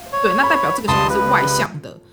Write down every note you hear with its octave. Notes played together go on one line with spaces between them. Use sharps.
C#5
B5
C#2 G3 A5 C6 D#6
B4